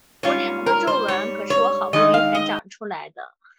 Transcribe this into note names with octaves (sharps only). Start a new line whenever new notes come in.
G#2 G3 C#4 F4 C#5
A#4
C5
G#2 G3 C#5
C#5
D#3 G#3 D#4 D#5
F5
D#5